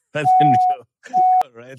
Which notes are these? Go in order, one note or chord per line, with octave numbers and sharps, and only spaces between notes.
F#5
F#5